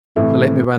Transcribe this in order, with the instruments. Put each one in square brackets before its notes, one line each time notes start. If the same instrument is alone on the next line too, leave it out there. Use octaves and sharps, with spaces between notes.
[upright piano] A2 E3 A3 E4 [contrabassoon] C3